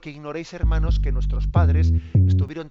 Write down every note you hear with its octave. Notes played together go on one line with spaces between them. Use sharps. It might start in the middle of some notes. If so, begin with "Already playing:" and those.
G#1
G1
E2
F#2